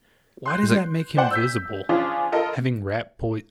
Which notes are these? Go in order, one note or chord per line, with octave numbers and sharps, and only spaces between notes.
C6 F#6 G6
C5 D5 F#5
E6 G6 B6
F3 C#4 D4 F4 G#4
F4 A4 A#4 D#5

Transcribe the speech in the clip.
Why does like- that make him visible? Having rat poison.